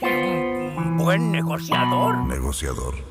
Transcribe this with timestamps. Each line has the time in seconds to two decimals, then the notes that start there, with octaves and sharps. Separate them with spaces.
0.02 B3 F4 C5
0.77 E3
1.71 B2 F#3 B5